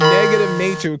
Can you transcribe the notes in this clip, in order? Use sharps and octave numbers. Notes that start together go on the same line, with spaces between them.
D#3 B5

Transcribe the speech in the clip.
negative nature